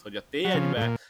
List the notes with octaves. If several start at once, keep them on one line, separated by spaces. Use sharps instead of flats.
F#3
C#3 F3
A2
A#2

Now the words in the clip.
hogy a T1-be